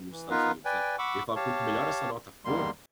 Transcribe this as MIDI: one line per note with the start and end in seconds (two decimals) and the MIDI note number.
0.11 0.29 52
0.31 0.52 59
0.31 0.52 63
0.31 0.52 65
0.31 0.52 70
0.31 0.52 71
0.31 0.52 77
0.65 0.96 71
0.65 0.96 74
0.65 0.96 79
0.65 0.96 80
0.99 1.23 78
0.99 1.23 83
0.99 1.23 85
0.99 1.23 86
0.99 1.23 88
1.36 2.10 67
1.36 2.10 73
1.36 2.10 77
1.36 2.10 81
2.45 2.70 40
2.45 2.70 51
2.45 2.70 55
2.45 2.70 58
2.45 2.70 84